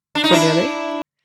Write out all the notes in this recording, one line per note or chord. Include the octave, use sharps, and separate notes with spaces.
D4
D#4
D4 E4